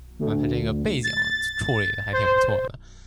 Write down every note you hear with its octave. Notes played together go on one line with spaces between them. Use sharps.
D2
A6
C5